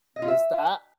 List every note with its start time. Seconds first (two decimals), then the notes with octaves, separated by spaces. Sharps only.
0.16 D#5
0.22 F4
0.28 E5